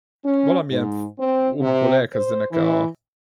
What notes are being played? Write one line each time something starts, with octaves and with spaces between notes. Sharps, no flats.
C#4
G#2
C4
C3
C5
E3